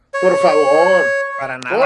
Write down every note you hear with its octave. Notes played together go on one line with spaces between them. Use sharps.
C#5